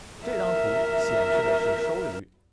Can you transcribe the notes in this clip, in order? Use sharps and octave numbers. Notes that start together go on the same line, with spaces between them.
A#4 E5